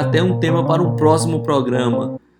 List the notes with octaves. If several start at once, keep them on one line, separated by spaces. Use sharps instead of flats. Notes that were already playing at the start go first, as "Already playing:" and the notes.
C3
A#2
A#2
C3
C3
D3
A#2
A2
A#2
A#2
C3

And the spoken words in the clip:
até um tema para um próximo programa.